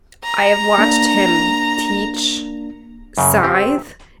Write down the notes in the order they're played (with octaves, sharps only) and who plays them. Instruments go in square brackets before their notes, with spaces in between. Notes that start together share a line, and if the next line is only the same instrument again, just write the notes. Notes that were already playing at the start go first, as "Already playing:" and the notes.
[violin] A#5
[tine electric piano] A#3 D4
[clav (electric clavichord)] F#2 C#3
C4 G4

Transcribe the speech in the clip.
I have watched him teach Scythe